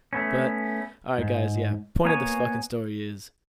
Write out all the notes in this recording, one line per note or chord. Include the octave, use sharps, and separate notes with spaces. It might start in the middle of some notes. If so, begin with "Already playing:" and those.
A3 B3 C#4
G#2
A#3 B3 F#4 C#5 G#5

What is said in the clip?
But, all right, guys, yeah. Point of this fucking story is